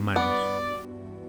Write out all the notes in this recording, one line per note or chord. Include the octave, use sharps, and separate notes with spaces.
B3 D5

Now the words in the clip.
manos.